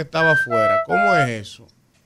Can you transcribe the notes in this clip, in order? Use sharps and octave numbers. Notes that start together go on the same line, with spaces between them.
G6
E5
F5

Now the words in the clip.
estaba afuera? ¿Cómo es eso?